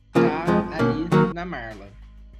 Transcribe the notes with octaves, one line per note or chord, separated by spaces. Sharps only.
C#3 F3 A#3 F4
F2 F3 G#3
B2 A#3 C#4
D#3 F#3 A#3